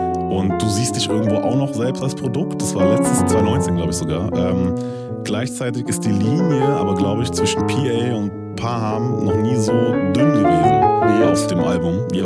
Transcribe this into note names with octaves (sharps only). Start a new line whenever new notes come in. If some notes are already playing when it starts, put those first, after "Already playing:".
Already playing: F2 F#4 F#5
F3
F2
G#3 F4 F5
D4
G#2
G#2 B4
C#5
C#4 D4 D5
C#3
C#4
F#3
D3
F#3
D3
F#3
F3 C#4 C#5
C#3
B3 B4
F#2
A4
F3
F2
F2
F2
F3
B2 B3 B4
B2
B2
B2
A2
B3
B3
D4
F3
B3
D3
D4 B4
A4
A3 G#4
F#3
C#3
F2
G#3 A4
G#2
D4
G#2
G#2
G#2
F#3
B3
A2 G#4
A2
G#3 A4
A2
D3 B3 B4
D3
C#4 C#5
D3
D4 D5
D3
B3 F4 F5
A2 F#4 F#5
A2 G#4 G#5
A2 F4 F5
A2 D4 D5
D4
B3 B4
B3
A3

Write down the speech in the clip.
Und du siehst dich irgendwo auch noch selbst als Produkt. Das war letztes, 2019, glaube ich sogar. Ähm, gleichzeitig ist die Linie, aber glaube ich, zwischen PA und Paham noch nie so dünn gewesen auf dem Album, wie Ja.